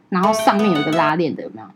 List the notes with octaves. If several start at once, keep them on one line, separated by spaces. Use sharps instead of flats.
A3
G5
B3
F#5
E5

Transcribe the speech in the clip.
然后上面有一个拉链的，有没有？